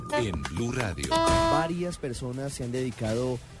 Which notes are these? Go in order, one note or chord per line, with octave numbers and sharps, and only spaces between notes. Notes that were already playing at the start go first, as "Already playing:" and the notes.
D4
E4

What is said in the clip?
en Blue Radio. Varias personas se han dedicado